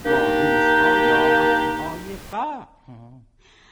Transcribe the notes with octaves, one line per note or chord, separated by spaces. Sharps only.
A#3 D4 D#4 G4